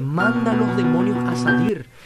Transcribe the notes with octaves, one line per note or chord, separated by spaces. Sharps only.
B2 F6
B2
B2
B2
B2
B2
B2
B2
B2 G6